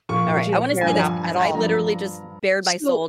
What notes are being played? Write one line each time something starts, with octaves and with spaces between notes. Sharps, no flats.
A#2 F3 C#6
G2 F3 G#5
G2 F3 A#5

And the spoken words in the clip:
All right, I want to say this because I literally just bared my So, soul